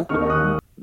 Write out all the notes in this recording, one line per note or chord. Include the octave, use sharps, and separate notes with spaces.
D#2 D#3 A#3 D#4 C#6 F6
D#6 F#6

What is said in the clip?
hochgeladen.